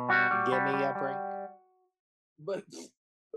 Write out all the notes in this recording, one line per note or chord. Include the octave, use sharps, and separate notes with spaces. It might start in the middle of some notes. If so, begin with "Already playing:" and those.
Already playing: B2
G3 F#4
G3
G3
G3
G3